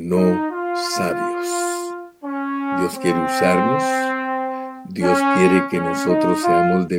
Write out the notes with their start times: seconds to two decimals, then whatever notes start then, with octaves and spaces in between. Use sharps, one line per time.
0.15 D#4
0.51 F4
2.24 C#4
2.95 C4
5.03 C#4
5.73 C#4
6.08 D#4
6.43 F4